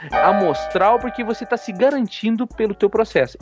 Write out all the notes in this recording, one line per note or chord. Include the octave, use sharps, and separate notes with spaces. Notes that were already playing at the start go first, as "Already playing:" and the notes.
D5 D#5 F#5 G5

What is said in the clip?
amostral, porque você está se garantindo pelo teu processo.